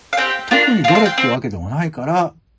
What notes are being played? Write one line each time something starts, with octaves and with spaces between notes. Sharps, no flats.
F5
C4 G4 G5
A#3 D4 F4
C4 F4 F5
F5
G5
C4